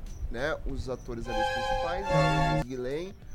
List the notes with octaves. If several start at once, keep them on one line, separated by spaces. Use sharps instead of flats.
C5 G5 G#5
D#3 C#5 F5 A5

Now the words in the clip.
Né? Os atores ali, os principais, a Alanis Guilhem